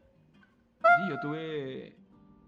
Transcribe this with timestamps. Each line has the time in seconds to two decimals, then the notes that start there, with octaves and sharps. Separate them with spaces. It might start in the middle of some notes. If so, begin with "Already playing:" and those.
0.85 E5
0.88 F5